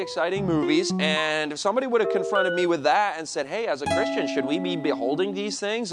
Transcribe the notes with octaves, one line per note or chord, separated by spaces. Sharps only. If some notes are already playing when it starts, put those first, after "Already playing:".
B4
D2
F4
F#3
C6
G4 A#4 E5
C5 F#6 F#7
C#4 E5 G#5